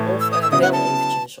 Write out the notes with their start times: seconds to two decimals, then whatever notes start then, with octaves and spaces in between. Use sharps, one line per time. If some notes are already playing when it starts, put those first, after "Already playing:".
Already playing: A2 E3 A3
0.21 E6
0.32 D#6
0.42 E6
0.51 C#3 F#3 B3 E4 D#6
0.62 F#5
0.72 A5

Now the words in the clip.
Of uh, bel eventjes.